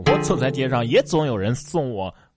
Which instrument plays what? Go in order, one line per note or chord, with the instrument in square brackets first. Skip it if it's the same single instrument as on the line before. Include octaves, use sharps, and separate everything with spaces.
[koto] D3 F3 C4 G#4 G#5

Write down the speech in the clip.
我走在街上，也总有人送我。